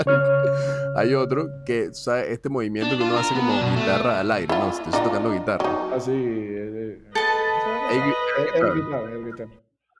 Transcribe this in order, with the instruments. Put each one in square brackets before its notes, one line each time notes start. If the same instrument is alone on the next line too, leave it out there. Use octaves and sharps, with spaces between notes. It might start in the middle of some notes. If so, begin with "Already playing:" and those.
[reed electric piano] C#3 C#5 F6
[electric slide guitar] D4
F4
A#4
B3
D4
B2
A3
[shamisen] E4 F4
D4 D#4 F4
F#3 D#4
[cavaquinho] A4 A5 [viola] B4 D#5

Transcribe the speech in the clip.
Hay otro que, ¿sabes? Este movimiento que uno hace como guitarra al aire, ¿no? Si estoy tocando guitarra. Ah, sí. Eh, eh, ¿Cómo se llama? El, guitarra, el guitarra.